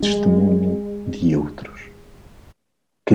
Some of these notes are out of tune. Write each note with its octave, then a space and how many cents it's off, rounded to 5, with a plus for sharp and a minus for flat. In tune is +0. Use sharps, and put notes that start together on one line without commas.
G#3 -30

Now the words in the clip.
testemunho de outros. Que